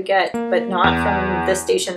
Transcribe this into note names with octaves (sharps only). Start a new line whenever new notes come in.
A#3
E2